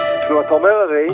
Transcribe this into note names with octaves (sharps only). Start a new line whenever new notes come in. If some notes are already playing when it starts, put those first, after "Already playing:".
Already playing: D5 E5